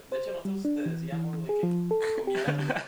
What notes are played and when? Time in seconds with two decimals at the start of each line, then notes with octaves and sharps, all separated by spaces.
0.12 C5
0.45 G3
0.65 D4
0.86 E3
1.13 E3
1.49 G#4
1.63 F3
1.91 A4
2.27 G4
2.47 D3